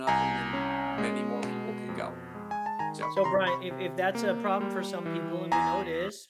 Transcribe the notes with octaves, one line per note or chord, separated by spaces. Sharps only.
C2 G#5 A#5
C#4
G#3
B2
F2
G#3
G#5
A5
D#3 G#5 A#5
B5 C#6
B5
C3 A#5 C6
B5 C#6
C3
A#3
G3
E3
E2 G#5 A#5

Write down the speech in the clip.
up and then many more people can go. So, So Brian, if, if that's a problem for some people, and we know it is,